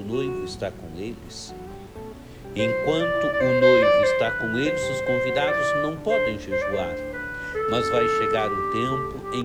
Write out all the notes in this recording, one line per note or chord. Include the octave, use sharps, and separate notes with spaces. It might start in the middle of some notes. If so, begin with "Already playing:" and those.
F#4
C5
D5
D5
C5
C5
D5
C5
B4
C5
C5
C5
D5
C5
C5
D5
C5
B4
A4
A4
G4
G4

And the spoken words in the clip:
o noivo está com eles? Enquanto o noivo está com eles, os convidados não podem jejuar. Mas vai chegar o tempo em